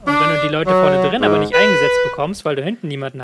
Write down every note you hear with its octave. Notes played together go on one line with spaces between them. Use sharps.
D4
F#3
G#2
B4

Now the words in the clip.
Und wenn du die Leute vorne drin aber nicht eingesetzt bekommst, weil du hinten niemanden